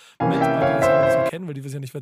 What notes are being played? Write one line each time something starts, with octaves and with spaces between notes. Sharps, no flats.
C3 E3 A#3 C#4 F5 G#5
E5 G5
C#5 F5
C5 E5
C5